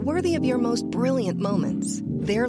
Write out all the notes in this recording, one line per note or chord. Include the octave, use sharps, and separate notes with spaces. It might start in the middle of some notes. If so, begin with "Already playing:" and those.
Already playing: F#2 C#3 F#3 B3
E3 A3 C4 D#4 G4
C3 F3 A#3
G#2 D#3 F#3 A#3 C#4
D#2 D3 G3 A#3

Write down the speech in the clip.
worthy of your most brilliant moments. Their